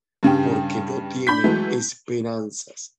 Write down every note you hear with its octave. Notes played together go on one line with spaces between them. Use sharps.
G2 C#3 G3 G5
D4 B5 G6 B6
E3 F#3 G#3 A3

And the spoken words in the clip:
porque no tiene esperanzas.